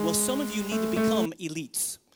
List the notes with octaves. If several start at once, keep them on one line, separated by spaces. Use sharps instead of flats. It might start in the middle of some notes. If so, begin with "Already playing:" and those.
Already playing: G#3
A3
A3